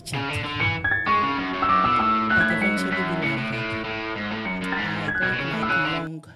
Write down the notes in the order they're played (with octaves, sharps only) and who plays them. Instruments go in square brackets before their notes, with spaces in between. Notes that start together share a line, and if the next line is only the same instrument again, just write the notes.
[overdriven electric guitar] C#3
D3
D3
[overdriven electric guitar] E3 [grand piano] C#7
[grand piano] G#6
A6
[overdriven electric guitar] G#3 [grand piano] C#6
[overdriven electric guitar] C#3
F#2
F#2
[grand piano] E6
[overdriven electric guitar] F#2 [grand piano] D6
[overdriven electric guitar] B2 [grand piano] E6
[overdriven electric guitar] A2 [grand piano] E6
[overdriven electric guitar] A2 [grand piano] F#6
[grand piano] G#6
B6
[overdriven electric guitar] G#2 [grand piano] C#7
[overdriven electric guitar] F#2
[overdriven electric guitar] F#2 [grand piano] B6
[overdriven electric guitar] A2 [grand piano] C#7
[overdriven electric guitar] A2
A2
A2
G#2
A2
[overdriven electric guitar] F#2 [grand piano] C#7
[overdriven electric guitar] F#2
[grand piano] A6
[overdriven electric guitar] G#2 [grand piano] B6
[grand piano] G#6
F#6
[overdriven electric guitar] B2 [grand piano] G#6
[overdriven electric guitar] B2
C#3
A2
[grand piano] E6
[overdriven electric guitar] C#3 [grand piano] F#6
[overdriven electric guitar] D3